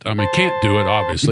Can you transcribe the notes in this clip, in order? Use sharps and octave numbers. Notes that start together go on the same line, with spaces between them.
C5 A5